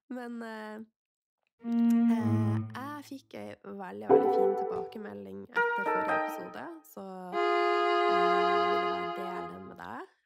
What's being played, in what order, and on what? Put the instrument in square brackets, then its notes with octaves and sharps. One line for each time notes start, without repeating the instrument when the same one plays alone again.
[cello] A#3
A2
[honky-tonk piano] G4 A4 B4 F#5
[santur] A#4
D#4 A4
D#5 G5
[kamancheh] F4 G#4